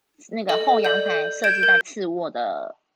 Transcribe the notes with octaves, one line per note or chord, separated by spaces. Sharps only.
A4 D#5
A4 D5 G6
G6 G#6 D7 E7
A#4 G#6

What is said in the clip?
那个后阳台设计在次卧的